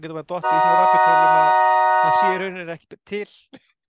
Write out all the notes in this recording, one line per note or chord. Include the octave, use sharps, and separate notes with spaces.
F#4 B4 D#5 A#5